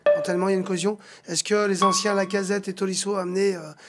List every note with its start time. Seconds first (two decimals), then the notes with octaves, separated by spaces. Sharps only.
0.06 D5
1.82 C#6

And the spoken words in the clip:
Mentalement, il y a une cohésion. Est-ce que les anciens Lacazette et Tolisso ont amené euh,